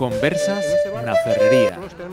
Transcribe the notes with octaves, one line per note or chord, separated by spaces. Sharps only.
C5
D5
D5
E5
D5
C5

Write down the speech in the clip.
Conversas na Ferrería.